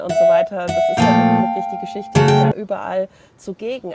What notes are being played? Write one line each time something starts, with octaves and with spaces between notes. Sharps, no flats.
E5 F#5
E5 F#5
A#2 F3 A3 F5 G5
C#3 F#3 A3 F#5
G5